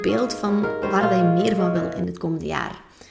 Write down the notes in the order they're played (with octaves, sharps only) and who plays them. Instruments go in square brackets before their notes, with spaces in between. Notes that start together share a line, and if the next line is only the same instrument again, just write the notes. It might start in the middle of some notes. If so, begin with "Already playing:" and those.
Already playing: [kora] G#4
A#3 C#4
G#2
G3 C#4
G#2 A#4
G3 C#4 C5
A#2 F4
G#3 C#4
A#2
G#3 C#4
E3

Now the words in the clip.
beeld van waar dat je meer van wil in het komende jaar.